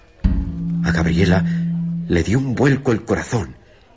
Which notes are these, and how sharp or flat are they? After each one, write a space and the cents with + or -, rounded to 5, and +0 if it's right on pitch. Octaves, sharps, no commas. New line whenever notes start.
E3 +45 C#4 +0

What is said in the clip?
A Gabriela le dio un vuelco el corazón.